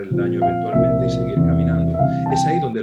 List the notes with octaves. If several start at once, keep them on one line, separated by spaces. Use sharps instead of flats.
A#2 F3 C4 F4
F5
C2 A#2 F3 A#3 F4 E5
E2 C3 E3 A#3
E5
D2 C3 E3 G3 F5
A5
G5